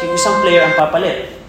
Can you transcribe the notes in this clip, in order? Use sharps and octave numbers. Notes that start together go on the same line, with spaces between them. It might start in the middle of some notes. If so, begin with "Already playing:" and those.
Already playing: C5
C5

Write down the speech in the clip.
yung isang player ang papalit.